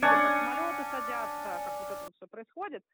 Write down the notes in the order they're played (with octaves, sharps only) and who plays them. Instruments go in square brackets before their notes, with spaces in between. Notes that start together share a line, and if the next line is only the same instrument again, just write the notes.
[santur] C#4 D4 F#5 G#5